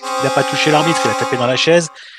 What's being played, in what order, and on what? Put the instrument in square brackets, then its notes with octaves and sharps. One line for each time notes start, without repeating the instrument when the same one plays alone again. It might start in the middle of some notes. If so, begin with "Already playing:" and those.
[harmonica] C4 C#4 G#4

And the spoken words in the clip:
il n'a pas touché l'arbitre, il a tapé dans la chaise.